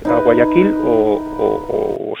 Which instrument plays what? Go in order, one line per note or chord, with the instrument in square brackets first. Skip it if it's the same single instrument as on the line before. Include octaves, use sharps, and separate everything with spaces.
[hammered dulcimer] D#4 E4 B4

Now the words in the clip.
a, Guayaquil o,